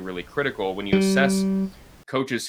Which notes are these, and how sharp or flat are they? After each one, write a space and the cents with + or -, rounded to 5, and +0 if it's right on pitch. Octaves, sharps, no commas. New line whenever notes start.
G3 -30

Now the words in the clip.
really critical when you assess coaches